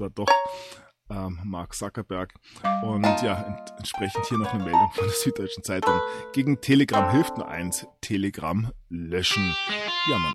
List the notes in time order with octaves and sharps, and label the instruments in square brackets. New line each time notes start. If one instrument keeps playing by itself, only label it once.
[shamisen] C#5 A#5
[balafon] G3 F5 D6
[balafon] A#3 [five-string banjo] D#4 F4 A5
[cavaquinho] G5
A#4 D#5
D6 D#6
B4 C#5 F#5
C#5 F5
D#4 A5 A#5
[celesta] A#4
[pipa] A3 B4
D3 C4
[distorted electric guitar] G4
G#3
F4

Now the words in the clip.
war doch ähm, Mark Zuckerberg. Und ja, ent entsprechend hier noch eine Meldung von der Süddeutschen Zeitung. Gegen Telegram hilft nur eins, Telegram löschen. Ja, man